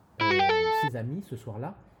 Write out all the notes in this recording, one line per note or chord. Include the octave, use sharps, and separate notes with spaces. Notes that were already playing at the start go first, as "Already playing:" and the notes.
E4
F#4
G4
A4